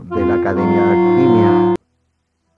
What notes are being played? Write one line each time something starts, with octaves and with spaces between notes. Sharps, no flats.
F2 F4
F2
F#3 F4
F#3
G#2
F#3
G#2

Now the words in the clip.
de la Academia de Alquimia,